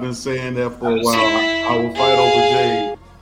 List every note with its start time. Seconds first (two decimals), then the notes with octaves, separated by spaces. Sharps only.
1.13 E4
1.95 G#4 F5